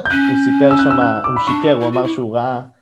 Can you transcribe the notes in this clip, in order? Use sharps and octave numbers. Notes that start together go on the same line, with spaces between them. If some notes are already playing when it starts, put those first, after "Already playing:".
G6
C#4 F#6
E6
F#6
E6
F#6
D6
B5
D4 C#6
E4
F#4
E4